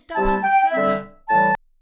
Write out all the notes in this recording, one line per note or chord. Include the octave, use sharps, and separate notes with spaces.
C3 G3 C4 E4 A5
G5
D3 G3 C4 E5
A2 E3 G3 A5